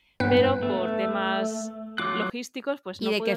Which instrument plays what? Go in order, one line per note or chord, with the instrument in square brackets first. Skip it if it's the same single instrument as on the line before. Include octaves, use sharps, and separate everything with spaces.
[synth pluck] G2 B3 B4
[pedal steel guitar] A3
[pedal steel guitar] F#3 F4 F#6 [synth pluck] D6